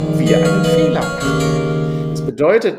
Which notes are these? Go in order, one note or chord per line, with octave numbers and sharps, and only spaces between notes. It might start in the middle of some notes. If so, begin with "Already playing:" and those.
Already playing: A#1 G#2 D#3
B4 D#5
C#5 F5
B4 D#5
C#5 F5
D#2 C#3 C#5 F5
A#4 C#5